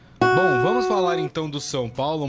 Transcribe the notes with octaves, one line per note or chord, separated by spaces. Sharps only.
F#4